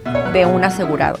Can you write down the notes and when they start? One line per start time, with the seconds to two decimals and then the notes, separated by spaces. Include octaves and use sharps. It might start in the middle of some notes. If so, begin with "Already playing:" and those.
0.06 B2 E5
0.15 C#5
0.25 F#3 B4
0.34 G#4
0.44 B2 F#4
0.64 F#3
0.83 C#3 E4